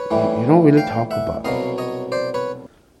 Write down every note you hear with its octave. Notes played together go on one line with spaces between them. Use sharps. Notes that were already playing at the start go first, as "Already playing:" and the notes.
Already playing: B4 C#5
A2 E3 G3
F5 G5
E5 F#5
C2 B2 F#3 D#5 F5
C#5 D#5
C5 D5
B4 C#5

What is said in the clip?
you, you don't really talk about it.